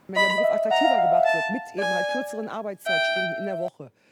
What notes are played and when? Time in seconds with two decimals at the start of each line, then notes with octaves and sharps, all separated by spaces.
0.16 D#5 B5
0.38 D#5
0.44 E5
0.71 F#5 A#5
0.84 F5
0.98 F5
1.11 E5
1.25 A5
1.78 D5 G#5
2.86 E5 G5